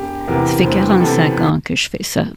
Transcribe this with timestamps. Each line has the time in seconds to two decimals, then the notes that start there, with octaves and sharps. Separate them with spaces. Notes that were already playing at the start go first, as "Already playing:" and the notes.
Already playing: E1 G4
0.27 E2 C3 E3 A#4
0.64 E1 C5
1.00 E2 C3 E3 A4